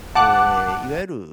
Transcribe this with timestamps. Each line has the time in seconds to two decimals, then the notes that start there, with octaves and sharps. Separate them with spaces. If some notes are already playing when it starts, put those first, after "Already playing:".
0.15 F#5 A5 D6 F#6